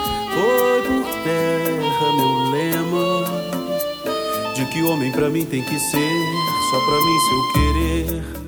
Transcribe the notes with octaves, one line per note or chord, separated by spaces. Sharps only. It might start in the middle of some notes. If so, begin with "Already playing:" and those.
Already playing: G#4
G4
E4
A#4
B4
C#5
D5
D5
D#5
A5
A5
B5
C6